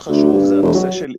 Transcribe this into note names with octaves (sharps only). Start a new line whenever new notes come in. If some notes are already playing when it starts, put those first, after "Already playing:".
D2
G2
E1
F#3